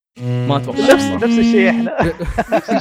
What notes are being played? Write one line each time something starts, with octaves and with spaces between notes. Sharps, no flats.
B2
C#4
A#3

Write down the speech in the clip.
ما أتوقع. نفس نفس الشيء إحنا.